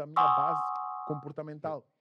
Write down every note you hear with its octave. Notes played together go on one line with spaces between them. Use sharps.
F#5 G#5 C6 C#6 D#6 E6